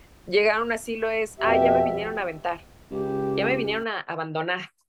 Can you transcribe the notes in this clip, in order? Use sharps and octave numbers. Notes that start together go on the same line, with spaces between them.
F2 B2 G4 E5
C#2 G4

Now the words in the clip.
llegar a un asilo es, ah, ya me vinieron a aventar, ya me vinieron a abandonar.